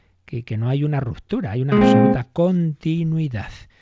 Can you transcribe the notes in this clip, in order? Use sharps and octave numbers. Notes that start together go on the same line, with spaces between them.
A#2 G#3 C4